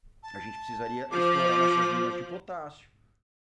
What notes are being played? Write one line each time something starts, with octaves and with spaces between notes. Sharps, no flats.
A5
F3 D6